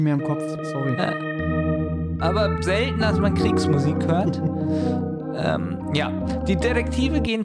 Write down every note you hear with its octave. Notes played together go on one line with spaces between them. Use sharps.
D#3 D#5
D#3 D#5
D#3
E2 D#5
E2
E2 A4
E2
F#2 G4
A4
G4
D#3 F#4
F#2 C4
B3
C4
D#3
F#2 D#4
B3
D#3
C4
F#2 B3
C4
F#2 D#4
D#4
D#2 C4
C4
C4
D#2 D#4
C4
D#3 C4